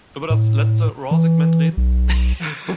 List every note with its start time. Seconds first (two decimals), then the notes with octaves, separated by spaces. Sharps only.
0.30 A2
1.11 E3
1.77 B1